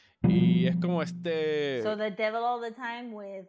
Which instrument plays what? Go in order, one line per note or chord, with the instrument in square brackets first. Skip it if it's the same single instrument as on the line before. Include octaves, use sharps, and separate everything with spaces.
[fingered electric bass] B2 F3 G3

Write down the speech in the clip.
Y es como este. So the devil all the time with